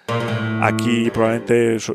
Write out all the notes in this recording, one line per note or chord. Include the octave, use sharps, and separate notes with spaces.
A#2
A#2
A2
G2
F2
G2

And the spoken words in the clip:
Aquí probablemente